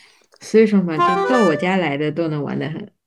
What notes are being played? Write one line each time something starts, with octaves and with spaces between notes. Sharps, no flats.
F4
G5
G4
B4
D5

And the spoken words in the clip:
所以说嘛，就到我家来的都能玩的很